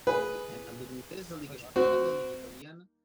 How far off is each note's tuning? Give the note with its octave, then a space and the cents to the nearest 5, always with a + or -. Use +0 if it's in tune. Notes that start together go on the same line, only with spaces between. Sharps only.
G#4 +0 B4 +0
C4 -20 F#4 +5